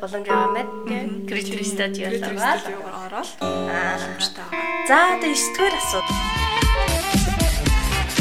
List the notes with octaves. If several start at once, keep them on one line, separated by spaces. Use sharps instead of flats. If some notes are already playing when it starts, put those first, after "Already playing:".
G#3 A4 B4 B5
G3
F#2 C#3 D4
E4 F4
A#3
E4 F#5 C6
A4 A#4
C#5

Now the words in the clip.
боломж байгаа байна тийм Creator Studio-оор ороод боломжтой байгаа. За одоо 9 дугаар асуудал